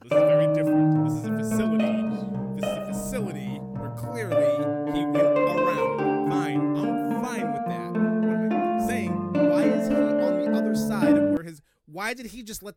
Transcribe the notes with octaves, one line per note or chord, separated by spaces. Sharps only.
D#3 D5
D#3
D#3
A#2
A3
A3
C2 D#5
C2
C2
C2 D#5
C2
C2
C2
A#2
A#2
D3 D5
D3
D3
D3 D5
C5
D2
C5
D2
A#4
D3 G4
D3
D3
A#3
A#3
A#3
F3
A3
A3
A3 F4
G2
F3
D2 D4
D4
A3 C4
C4 D4
C4
A3
D2
G2 D4